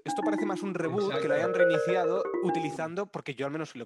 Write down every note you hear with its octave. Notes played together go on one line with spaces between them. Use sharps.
D4
D#4
F4
G4
A4
A#4
C5
A#4 D5
A#4
C5
A#4 D5
A#4 D5
A#4
A4
G4
F4
D4